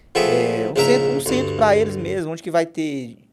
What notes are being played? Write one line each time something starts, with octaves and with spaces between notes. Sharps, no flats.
F3 A3 B3 C4 G#4 E5
A#1 G#2 C#3 A#4 E5 A#5
D2 G2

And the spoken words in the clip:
é, um centro, um centro para eles mesmo, onde que vai ter